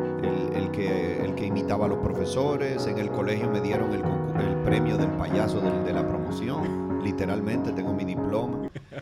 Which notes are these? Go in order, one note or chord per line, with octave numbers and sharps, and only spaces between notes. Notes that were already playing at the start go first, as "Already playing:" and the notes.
Already playing: F#2 D#3 B3 F#4
F#2 D#3 B3 F#4
F#2 D#3 B3 F#4
F#2 D#3 B3 F#4
F#1 F#2 C#3 G#3 B3
F#1 F#2 C#3 G#3 B3
F#1 F#2 C#3 G#3 B3
F#1 F#2 C#3 G#3 B3
B1 B2 G#3 C#4 G#4
B1 B2 G#3 C#4 G#4
B1 B2 G#3 C#4 G#4
B1 B2 G#3 C#4 G#4
D#2 D#3 B3 F#4
D#2 D#3 B3 F#4
D#2 D#3 B3 F#4
D#2 D#3 B3 F#4
G#1 F#2 F#3 D#4
G#1 F#2 F#3 D#4
G#1 F#2 F#3 D#4
G#1 F#2 F#3 D#4
F#2 C#3 F#3
F#2 C#3 F#3
F#2 C#3 F#3
F#2 C#3 F#3
F#1 F#2 C#3 G#3 D#4
F#1 F#2 C#3 G#3 D#4
F#1 F#2 C#3 G#3 D#4
C#3 G#3 D#4